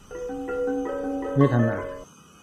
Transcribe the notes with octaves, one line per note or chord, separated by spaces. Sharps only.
F4 B4
C#4
F4 B4
C#4
F4 A#4 C#5
C#4
F4 A#4 C#5
F#4 C#6
A#4 C#5 D#5
F#4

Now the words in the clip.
เวทนา